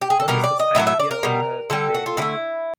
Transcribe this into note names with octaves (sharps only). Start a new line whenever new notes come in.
G4
G#4
A4
B2 G3 A#4
D5
D#5
A2 F#3 A3 E5
E5
D5
A#4
B2 G3
D3 G3 A4
F#4
F4
D3 F3 A3 E4